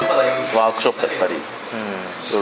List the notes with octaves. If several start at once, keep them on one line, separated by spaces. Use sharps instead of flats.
E5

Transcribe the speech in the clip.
ワークショップやったりいうん。